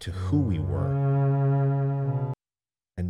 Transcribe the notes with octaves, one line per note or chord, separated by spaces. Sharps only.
F#2
C#3
B2